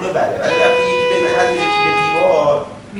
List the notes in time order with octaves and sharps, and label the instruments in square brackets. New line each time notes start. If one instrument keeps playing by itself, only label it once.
[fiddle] B4
G#4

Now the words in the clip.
ببره. ولی وقتی یکی به نهر میده که به دیوار